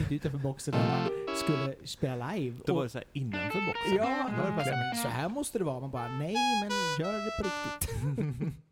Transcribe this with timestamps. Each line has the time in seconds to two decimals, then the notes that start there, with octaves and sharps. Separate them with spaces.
0.73 A#2 D#3 F3 G3 A3
0.89 F#5
1.05 G4 A#4
1.27 C#4 E4
3.34 D4
3.50 A4
3.75 A#4
4.03 C4
4.28 G#3
4.60 F5
4.73 F#5
4.92 A#3
5.96 A4
6.35 G#5
6.70 B4
7.04 E5
7.43 D4